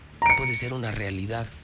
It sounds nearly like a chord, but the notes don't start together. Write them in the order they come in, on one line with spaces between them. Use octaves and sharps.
A#5 D7 C#7